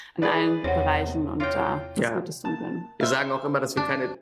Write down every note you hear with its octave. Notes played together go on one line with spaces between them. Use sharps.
E4 G#4 B4 D5
E2 C3 C#5 F#5
E4 F4 C#5 G5
A#3 A5
C5 E5 F5
D4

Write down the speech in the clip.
in allen Bereichen und da was Ja. Gutes tun können. Wir sagen auch immer, dass wir keine,